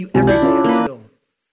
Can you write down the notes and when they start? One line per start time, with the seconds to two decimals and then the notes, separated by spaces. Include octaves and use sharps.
0.14 C#2 C3 G#5
0.27 D4 E4 D5 G6
0.42 C#4 F4
0.64 A#3 B4